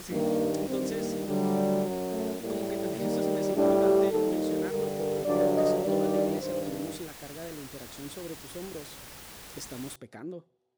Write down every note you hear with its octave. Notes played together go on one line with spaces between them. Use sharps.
G2 D#3 G3 A#3
G2 D#3 G3 C4
A#3
D2 D3 F#3 G3
F#2 F#3
A3
A2 G3 A#3
A3
D#2 D#3 G3 A#3
A2 G3 D4
G4
D#2 D#3 G3 A4
A4
G2 D3 G3 A#4
A#4
G2 D3 F#3 D5
D#5
G2 D#3 G3 D5
G2 D#3 C5